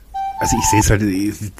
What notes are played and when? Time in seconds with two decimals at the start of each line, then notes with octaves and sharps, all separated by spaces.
0.14 G5
0.38 A5
0.48 G5
0.57 B5
0.62 A5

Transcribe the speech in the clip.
also ich sehe es halt, die,